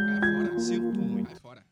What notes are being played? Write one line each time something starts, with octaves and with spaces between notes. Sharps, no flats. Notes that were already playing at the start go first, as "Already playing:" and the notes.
Already playing: G#3 G6
F4 G#6
A#3
G3